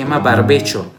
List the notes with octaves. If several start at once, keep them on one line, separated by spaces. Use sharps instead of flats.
E3
G2
G#2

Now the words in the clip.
llama barbecho.